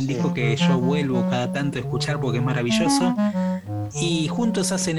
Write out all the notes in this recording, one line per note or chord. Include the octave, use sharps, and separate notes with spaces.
F3
C#3
F3
F3
F#3
F#3
F3
C#3
D3
C#3
D3
C#3
D3
A3
C#4
B3
G#3
F#3
G#2
D3
F3
F3
F#3